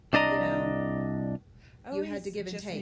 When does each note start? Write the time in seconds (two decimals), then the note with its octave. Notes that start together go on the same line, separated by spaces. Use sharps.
0.13 C2 D4 D5 D#5 A#5